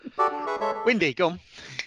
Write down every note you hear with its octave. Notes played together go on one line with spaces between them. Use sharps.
F#4 G4 A4 D5
D4
G#4 B4 E5 C#6
G#3 A4 C#5 E5
A4